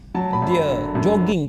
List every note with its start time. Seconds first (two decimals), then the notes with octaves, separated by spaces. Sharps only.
0.14 F#3 A5
0.33 B5
0.42 F#2
0.51 B5
0.68 D3
0.95 F#2